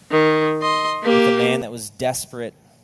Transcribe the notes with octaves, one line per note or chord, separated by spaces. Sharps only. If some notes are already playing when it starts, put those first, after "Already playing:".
D#3
D#5 C6
A#3 G4